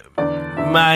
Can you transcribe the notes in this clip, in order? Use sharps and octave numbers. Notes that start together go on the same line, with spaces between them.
E2 D3 D5
E2 D3 E5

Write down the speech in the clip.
mä